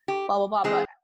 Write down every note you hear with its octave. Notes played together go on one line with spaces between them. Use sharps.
G4
E3 G#3 C4 G#4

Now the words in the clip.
blah, blah, blah. But